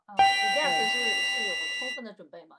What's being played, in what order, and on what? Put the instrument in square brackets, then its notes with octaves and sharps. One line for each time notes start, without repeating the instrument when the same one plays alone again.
[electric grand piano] G5 [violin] B6 F7